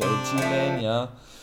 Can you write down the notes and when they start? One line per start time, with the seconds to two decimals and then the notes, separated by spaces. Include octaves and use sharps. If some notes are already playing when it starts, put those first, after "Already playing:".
0.01 C3 D4
0.38 F3 A3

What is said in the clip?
Oder Tio-Man, ja.